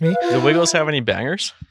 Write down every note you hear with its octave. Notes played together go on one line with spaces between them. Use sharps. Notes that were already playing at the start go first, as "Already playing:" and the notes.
B4
F5
F4
E4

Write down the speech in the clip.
me. Do the Wiggles have any bangers?